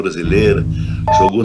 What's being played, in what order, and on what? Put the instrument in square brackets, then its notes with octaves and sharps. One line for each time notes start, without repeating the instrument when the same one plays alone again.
[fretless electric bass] G#1 E2 D#3
[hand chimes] D#5 A5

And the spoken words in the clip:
brasileira, jogou